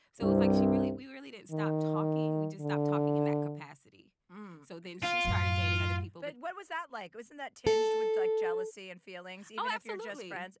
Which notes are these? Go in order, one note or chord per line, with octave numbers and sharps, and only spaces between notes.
C2 G2 C3
D#3
D3
F4
F#2 A2
A4